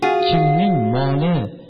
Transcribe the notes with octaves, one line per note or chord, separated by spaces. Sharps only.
F4 F#4 G#4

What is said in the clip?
kimning moli